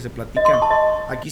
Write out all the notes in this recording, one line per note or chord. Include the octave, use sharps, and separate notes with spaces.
D#5
C6
C#6
A5
D#5